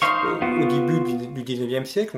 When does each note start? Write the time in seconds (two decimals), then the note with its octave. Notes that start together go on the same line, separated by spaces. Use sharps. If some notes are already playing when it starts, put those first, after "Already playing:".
0.02 D#4 C5 F5 C#6
0.42 B3 F4 F#4